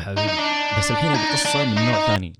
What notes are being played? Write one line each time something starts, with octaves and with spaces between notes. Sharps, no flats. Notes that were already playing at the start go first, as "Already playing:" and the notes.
D#4
D#4
D4
D#4
D4
D4
D#4
D#4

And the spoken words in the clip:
حبيبي. بس الحين بقصه من نوع ثاني.